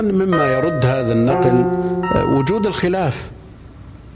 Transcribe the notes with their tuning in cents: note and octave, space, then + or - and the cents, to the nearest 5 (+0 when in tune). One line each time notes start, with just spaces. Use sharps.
C5 -40 D#5 +5
F3 +25 F#4 +0
A#5 +0 E6 +0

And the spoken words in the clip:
مما يرد هذا النقل آه، وجود الخلاف.